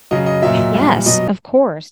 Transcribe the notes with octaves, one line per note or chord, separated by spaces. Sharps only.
C#3 F#3 D#5
D#5
A#2 F#3 E5
A#2 G3
B2 F#3 D#5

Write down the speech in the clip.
Yes, of course.